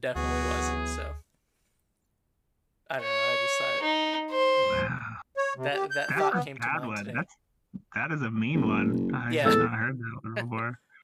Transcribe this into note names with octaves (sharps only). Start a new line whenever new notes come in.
D2 E3 F#3 B3 F#4 G#4
C#5
D#4
C5
C#5
C3
G4
G6
G4
B3
F#1
E2 A4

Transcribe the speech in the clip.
definitely wasn't. So I don't know. I just thought wow. that that That's thought came to mind today. That's that is a mean one. I Yeah. have not heard that one before.